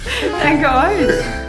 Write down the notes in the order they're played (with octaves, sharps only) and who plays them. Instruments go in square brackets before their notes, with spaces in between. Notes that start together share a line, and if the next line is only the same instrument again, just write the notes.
[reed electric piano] D4 [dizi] B4
[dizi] G#4
[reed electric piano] F4
D3 D4
[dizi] B4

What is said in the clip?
Danke euch.